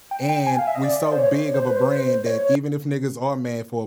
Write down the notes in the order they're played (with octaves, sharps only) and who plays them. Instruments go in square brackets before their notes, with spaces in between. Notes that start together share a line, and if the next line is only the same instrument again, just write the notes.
[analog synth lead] G5
G5
G#5
F5
E5
D#5
D5
C5
C#5
C5
B4
C5
C5
C#5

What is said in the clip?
And we so big of a brand that even if niggas are mad for a